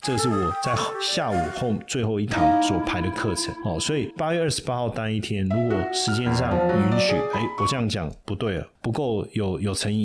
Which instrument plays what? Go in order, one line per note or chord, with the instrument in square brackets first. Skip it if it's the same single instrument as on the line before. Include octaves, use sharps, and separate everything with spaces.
[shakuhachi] G#5
A4
D#6
G5
C#6
A4
G4
D5
F5
F#4
[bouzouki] A3 A#3 F5 [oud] D#4 [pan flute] E4
[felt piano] E5
F#4
F6
E2
F3
F#3
D5
G#4
B5
C#6